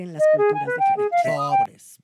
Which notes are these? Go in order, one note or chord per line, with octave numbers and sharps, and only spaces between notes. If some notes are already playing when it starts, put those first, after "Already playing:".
D#5
G#4
G#5
B4
G5
G#4
F5
E5
D#6
G5